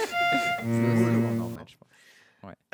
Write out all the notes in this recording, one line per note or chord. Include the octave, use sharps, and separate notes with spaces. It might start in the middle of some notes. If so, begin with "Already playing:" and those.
F5
A#2